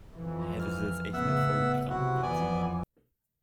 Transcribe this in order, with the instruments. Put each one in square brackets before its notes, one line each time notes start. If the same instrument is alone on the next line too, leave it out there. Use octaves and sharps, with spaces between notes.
[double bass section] F2 E3
[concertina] F6
[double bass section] A2 C#3 B3 [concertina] E5 F#5 E6
[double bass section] C3 [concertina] E4 F#4 F#5
[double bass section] F2 E3 [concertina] B3 D5 G#5